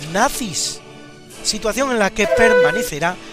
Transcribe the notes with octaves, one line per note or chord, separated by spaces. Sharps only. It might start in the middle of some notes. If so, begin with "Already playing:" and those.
E5
C5
B4